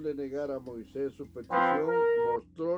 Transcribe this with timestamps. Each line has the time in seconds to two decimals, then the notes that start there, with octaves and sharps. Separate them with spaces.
1.50 F3 C4 B4
1.86 A#4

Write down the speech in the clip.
le negara a Moisés su petición mostró